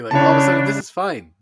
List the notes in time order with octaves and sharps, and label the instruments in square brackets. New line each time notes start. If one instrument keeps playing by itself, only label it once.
[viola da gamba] C#3 [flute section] D4 E4 [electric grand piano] C#5 A5